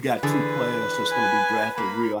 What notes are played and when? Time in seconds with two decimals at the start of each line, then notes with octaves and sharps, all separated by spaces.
0.23 D3 E3 G#4 B4
1.12 G#5
1.78 A#3 B5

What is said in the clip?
got two players that's going to be drafted real